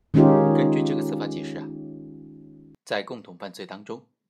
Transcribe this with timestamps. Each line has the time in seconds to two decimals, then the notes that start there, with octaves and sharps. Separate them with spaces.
0.14 D#3 G#3 C#4 D#4 F4 G4